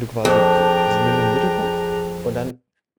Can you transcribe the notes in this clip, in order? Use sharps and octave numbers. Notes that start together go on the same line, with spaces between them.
F2 D4 G#4 G5 A#5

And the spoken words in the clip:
du quasi, so, so nehmen einen Mittelpunkt und dann